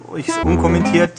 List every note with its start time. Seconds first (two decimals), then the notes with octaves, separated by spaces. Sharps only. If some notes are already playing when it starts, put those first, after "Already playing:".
0.28 E4
0.43 E2
0.69 F#3
0.80 G#2 C4